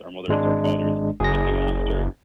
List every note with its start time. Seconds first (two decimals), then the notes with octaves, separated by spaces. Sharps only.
0.28 G#1 G#3 D4
1.20 F#1 G#4 A#6